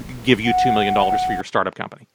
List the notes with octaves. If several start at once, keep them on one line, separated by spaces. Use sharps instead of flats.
F#5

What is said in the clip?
give you two million dollars for your startup company.